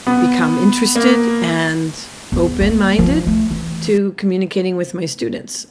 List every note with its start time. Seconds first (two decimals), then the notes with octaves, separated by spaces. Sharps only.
0.07 B3
0.95 A#3
2.32 E2
2.61 A#3
2.99 F3
3.27 A3
3.51 E3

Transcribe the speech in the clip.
become interested and open minded to communicating with my students.